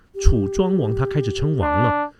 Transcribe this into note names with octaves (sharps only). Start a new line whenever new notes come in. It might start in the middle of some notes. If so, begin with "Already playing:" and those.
G4
D4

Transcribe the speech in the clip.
楚庄王他开始称王了。